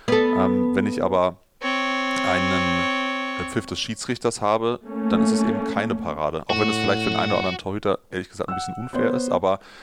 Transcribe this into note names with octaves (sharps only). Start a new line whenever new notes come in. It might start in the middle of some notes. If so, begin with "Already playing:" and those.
B3 A4
C4 C#5
A3 A#3 C#4
A2 F#4
F#5 E6
B3 C5 C#5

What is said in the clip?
Ähm, wenn ich aber einen äh, Pfiff des Schiedsrichters habe, dann ist es eben keine Parade. Auch wenn es vielleicht für den einen oder anderen Torhüter ehrlich gesagt ein bisschen unfair ist, aber